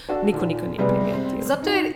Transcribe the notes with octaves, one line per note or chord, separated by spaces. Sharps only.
D4 F#4 A4
D#2 A#2
C3 G3 G#3 B3
C4
D#4 F#4